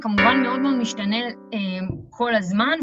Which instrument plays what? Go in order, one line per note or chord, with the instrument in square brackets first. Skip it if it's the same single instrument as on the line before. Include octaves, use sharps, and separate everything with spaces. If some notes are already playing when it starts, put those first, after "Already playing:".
[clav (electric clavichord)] G3 C4 D4 A#4 C#5 D5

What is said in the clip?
כמובן מאוד מאוד משתנה אה, כל הזמן,